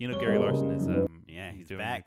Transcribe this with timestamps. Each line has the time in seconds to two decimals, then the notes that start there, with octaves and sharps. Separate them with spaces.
0.11 G3 C#5 G7
0.26 B2 G3 G#3 A#3 B3
0.45 C#3
0.79 F#2 D#4 E4
0.93 G2 B4